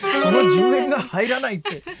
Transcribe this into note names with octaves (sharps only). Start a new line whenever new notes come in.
G4
C#4
D#5
F#4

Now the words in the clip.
その10円が入らないって